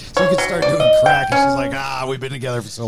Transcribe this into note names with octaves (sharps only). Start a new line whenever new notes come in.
C#5
F#3
D5
D#5
G5
C#4